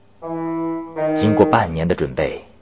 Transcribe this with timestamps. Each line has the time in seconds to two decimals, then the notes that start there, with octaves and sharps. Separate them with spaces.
0.23 E3
0.96 D#3